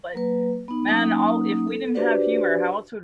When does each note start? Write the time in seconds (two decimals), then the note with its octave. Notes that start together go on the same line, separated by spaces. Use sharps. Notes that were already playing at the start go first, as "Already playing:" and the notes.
0.14 F#3 A#3 B4
0.68 B3 D#4
0.88 F#3 A#3 C#4 D#4 D#6
1.67 A4
1.95 D4 F#4 G4 B4 C5 D5